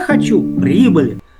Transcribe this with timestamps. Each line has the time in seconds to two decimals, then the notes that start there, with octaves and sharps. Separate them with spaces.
0.11 D3 A3 D4
0.57 A2 F#3 C#4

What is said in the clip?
хочу прибыли–